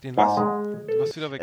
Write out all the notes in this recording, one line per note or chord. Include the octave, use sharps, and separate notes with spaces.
G#2
G#3
A4